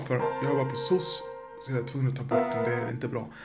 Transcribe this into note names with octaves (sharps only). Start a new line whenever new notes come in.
C4 A#4 C5 A5
B3 F4 A#4 E5 F#5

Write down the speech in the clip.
för jag jobbar på SOS så jag är tvungen att ta bort den, det är inte bra.